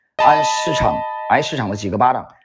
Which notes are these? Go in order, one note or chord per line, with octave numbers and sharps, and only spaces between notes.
D#5 A5 B5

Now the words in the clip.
按市场挨市场的几个巴掌，